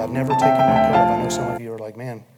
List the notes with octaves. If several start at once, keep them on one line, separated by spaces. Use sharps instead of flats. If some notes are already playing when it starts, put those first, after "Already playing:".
Already playing: E2
C3
A5
C3 E5 G5
E5 G5
D2
E5 G5
F3 F5 A5
F3